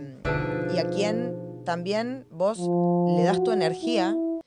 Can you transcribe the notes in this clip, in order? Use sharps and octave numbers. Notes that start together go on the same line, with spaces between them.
B2 D3 F3 D4 D#4 G#4 E5 A5
F3
F#4
E4